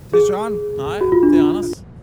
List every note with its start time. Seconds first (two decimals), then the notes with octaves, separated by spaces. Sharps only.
0.14 G#4
1.01 F#4
1.12 F4
1.23 D4
1.34 F4